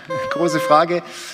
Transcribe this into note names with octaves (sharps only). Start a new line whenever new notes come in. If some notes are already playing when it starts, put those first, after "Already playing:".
C5
C#5
C5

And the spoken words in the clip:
große Frage.